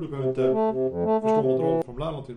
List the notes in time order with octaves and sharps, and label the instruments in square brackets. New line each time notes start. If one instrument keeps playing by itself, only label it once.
[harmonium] C3
C3
A3
C3
F2
A3
A3
C3
E3